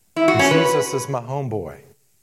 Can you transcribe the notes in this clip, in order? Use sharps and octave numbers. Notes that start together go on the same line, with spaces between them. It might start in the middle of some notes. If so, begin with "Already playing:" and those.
E4
F#4
C#4
B4